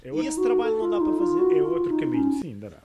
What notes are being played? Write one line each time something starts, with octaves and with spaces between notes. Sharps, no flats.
D#4
F#4
A4
F4
D#4
F4
F#4
F4
D#4
C#4